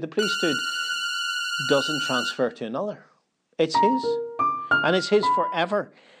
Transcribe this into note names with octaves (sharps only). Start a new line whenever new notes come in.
F6 F#6
A#5
A#4
D6
F6
B5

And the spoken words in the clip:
The priesthood doesn't transfer to another, it's his. And it's his forever.